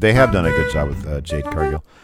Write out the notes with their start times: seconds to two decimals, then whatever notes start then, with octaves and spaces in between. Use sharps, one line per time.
0.14 A2 E4
0.29 A2
0.44 B2 B4
0.54 A2
0.63 E2
0.73 G2
0.82 E2
0.92 G2
1.01 E2
1.30 D5
1.44 D4
1.58 G4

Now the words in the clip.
They have done a good job with uh, Jade Cargill.